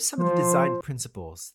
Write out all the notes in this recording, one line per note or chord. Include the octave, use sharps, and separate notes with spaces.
F3 C5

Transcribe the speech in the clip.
some of the design principles